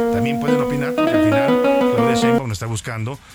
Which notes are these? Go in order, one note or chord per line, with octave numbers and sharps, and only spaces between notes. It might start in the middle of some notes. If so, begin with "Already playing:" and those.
Already playing: A#3
B3
D#4
E4
D#4
C#4
B3
C#4
B3
A#3
A#3